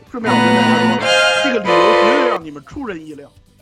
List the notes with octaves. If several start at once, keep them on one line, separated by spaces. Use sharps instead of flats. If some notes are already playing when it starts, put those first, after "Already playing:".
A#2 A3 B3 B4 A#5 F#6
C5 D#5 F5 G#5 F6 G6
F4 A4 B4 C5 D5 D#5